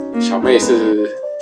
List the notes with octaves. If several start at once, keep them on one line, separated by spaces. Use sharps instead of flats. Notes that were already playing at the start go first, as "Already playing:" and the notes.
Already playing: C#4 D#4 F#4
A#3
G#3 D#4 D#5
B3 B4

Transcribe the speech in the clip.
小妹是